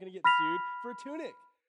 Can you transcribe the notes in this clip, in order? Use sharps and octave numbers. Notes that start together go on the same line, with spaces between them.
B5 F6 A#6 B6 F7